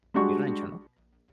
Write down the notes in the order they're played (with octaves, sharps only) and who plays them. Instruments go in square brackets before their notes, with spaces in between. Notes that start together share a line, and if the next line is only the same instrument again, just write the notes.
[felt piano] G3 G#3 D4 F#4 C#6